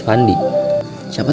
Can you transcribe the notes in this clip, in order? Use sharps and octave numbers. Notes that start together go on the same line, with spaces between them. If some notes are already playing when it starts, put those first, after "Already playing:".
G5
C5
D5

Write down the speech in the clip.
Fandi Siapa